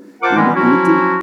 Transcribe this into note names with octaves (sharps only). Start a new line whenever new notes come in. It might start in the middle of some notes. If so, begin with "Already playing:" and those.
F4 A#4 C5 F#5 A5 D6
D#3 E3 G3 G#3 B3 C#4
F3 F#3 C#4 E4 F#4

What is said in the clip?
on, était